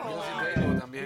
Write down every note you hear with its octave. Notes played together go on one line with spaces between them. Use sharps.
G6
C2 G2 C3 F3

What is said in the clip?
Yo sí tengo también.